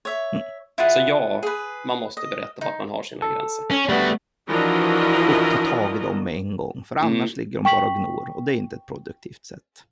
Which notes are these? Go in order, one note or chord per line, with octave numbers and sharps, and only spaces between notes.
C#5 E5
E4 F4 G#4 F#5
G#4 B4
D#5
D#4
A4
C#4
G3 A3 B3 F#4
E3 F3 D4 F#4 A#4 D#5
G5 C#6 B6 F#7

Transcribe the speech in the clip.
Mm. Så ja, man måste berätta vart man har sina gränser. Och ta tag i dem med en gång. För Mm. annars ligger de bara och gnor. Och det är inte ett produktivt sätt.